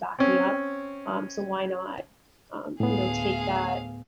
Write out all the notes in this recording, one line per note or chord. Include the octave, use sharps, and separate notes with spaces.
C4 C#4
D2 A2 B3 G#4 F5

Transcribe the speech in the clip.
back me up. Um, so why not um, you know take that